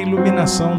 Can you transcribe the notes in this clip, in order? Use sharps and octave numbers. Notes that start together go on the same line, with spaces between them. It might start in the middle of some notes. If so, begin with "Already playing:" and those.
Already playing: G2
F#3 C4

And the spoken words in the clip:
iluminação